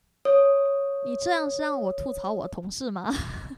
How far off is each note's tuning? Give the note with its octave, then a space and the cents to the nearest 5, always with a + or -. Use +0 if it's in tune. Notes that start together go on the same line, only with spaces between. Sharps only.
C#5 +0 D#6 +0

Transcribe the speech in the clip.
你这样是让我吐槽我同事吗？